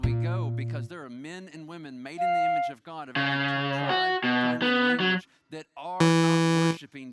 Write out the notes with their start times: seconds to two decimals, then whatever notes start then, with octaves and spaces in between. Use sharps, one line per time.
0.03 A#2
2.18 F5
3.16 C#3
3.89 F#4
4.24 B2
4.62 B3
5.00 F#3
6.00 E3